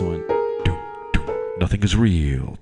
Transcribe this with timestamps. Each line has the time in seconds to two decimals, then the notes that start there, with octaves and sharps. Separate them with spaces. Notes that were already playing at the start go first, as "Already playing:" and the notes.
Already playing: G4 A4
0.29 G#4 A#4
1.28 A4 B4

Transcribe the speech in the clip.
I went, "Doo, doo, nothing is real.